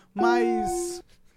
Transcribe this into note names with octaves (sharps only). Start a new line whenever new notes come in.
F4 F#5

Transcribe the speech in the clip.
Mas.